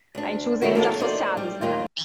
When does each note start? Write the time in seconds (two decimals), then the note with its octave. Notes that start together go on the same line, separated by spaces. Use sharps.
0.15 D2 D4
0.61 D#3 F#3 A3 D#4 E4 F#4
0.75 A#3 B3 A4
1.00 D#4 C5 D5
1.37 G3
1.61 D#2 A#3 D#4 F4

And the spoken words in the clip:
a gente usa eles associados, né?